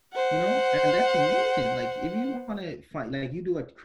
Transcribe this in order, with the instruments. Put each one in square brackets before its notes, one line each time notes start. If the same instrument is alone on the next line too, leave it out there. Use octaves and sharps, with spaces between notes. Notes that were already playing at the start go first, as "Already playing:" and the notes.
[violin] C5 F#5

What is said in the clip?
you know, and that's amazing. Like if you want to find, like you do a,